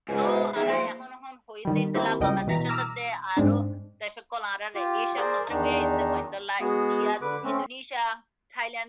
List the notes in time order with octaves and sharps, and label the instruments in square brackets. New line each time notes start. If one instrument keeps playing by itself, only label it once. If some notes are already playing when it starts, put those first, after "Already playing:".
[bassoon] C#2 [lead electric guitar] G#2 [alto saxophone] G#5
[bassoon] B2 [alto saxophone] E4
[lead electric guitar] E2 D#3 [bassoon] G#4 [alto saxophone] E5
[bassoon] F3 [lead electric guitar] A#3 C6
[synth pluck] D#3 G3
A#3 C4 E4 G4 C5
C#2 G3 D#5 G5
B2 E3 A#5 B6
A#5 D6 E6 F6 A#6
G#2 G#3 C4 D4
[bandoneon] F4 G4
G#4 A#4 C5 D5
E2 D#3 D4 D#4
G#3 B3 F#4 G#4
D3 B4 D6
A3 C4 C#4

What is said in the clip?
তো আরা এখন এখন হই দিন দিলা বাংলাদেশত দে আরও দেশকল আরারে এশিয়া মারে ফাইন্দলা India, Indonesia